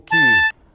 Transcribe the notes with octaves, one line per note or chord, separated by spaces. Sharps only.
A5